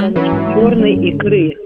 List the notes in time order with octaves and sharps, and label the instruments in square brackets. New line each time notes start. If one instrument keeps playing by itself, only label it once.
[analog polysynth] E3 F#3 [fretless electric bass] C#4
[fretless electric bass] G#2
A3
E3
C#4
G#2
D3
D3